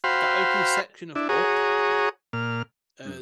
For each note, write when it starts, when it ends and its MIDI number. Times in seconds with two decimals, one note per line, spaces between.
0.04 0.80 66
0.04 0.80 72
0.04 0.80 77
0.04 0.80 79
0.04 0.80 83
0.04 0.80 84
1.15 1.28 62
1.15 1.28 64
1.29 2.09 66
1.29 2.09 68
1.29 2.09 73
1.29 2.09 82
1.29 2.09 87
2.33 2.62 46
2.33 2.62 89